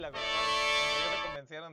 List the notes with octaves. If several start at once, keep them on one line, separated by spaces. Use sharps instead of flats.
A3 E4 A4 C#5 D5 C#6